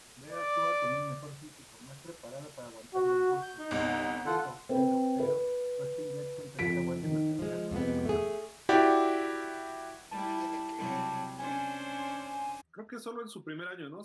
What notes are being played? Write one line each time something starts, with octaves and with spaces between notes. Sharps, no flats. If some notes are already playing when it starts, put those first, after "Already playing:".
D5
F#4
G6
D#4
G1 C2
F4 A4 F#5
C4 B4
B4
F2 B6 D7
D#3
F3 G#3
F2 C3 G#3 B3
A3 G#4
E4 F#4 G4 D5
G3 E4 A5
C3 F#3 G3
C#4 D4 C5 G#5